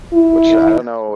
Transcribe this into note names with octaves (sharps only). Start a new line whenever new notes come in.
E4